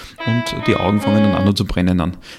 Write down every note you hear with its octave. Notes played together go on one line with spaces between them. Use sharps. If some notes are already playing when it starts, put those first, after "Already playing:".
E4
D#4
C#4